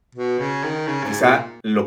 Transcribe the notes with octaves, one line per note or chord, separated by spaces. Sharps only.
B2
C#3
D#3
C#3
G#2
A#2